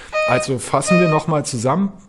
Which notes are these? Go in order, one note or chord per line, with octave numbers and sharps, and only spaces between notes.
D#5
D#5